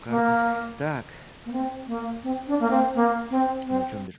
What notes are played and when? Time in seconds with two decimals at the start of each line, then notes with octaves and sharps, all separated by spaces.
0.09 A#3
1.45 A#3
1.52 C4
1.87 A#3
2.23 C4
2.47 D4
2.60 A#3
2.70 C4
2.94 A#3
3.30 C4
3.66 C4